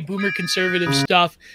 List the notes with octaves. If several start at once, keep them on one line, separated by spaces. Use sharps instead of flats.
D#6 G#6 D7
A6
F#6 A#6 D7
C#3 D#6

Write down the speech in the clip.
boomer conservative stuff.